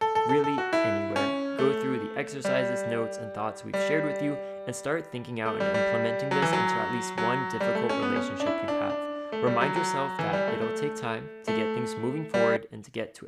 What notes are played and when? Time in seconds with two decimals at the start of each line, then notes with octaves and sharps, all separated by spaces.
0.01 A4
0.15 A4
0.29 A4
0.44 A4
0.58 F#4
0.73 E4
1.16 C#4
1.59 A3
2.45 G3
3.74 G3
5.46 A3
5.60 G3
5.74 G3
6.31 F#3
6.42 E3
6.53 F#3
7.18 F#3
7.61 G3
7.75 A3
7.89 C#4
8.02 B3
8.16 C#4
8.40 D4
8.46 E4
8.68 D4
8.90 D4
9.32 A3
9.47 G3
9.61 F#3
9.76 F#3
10.19 E3
10.33 G3
10.48 A3
10.61 A3
11.47 A3
12.34 G3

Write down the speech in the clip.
really anywhere. Go through the exercises, notes, and thoughts we've shared with you and start thinking out and implementing this into at least one difficult relationship you have. Remind yourself that it'll take time to get things moving forward and to get to